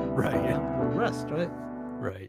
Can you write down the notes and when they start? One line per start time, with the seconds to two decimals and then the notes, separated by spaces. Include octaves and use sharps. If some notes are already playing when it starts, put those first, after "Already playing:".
Already playing: D2 C3 G3 B3 E4
0.33 D2 C3 G3 B3 E4
0.79 B2 A3 D4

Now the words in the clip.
Right. uh, Yeah. the rest, right? Right.